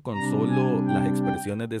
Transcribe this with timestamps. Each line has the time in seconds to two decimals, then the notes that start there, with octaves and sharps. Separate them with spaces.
0.13 C3 G3 D4 A#5
0.50 G#5
0.87 G5
1.23 G5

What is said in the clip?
con solo las expresiones de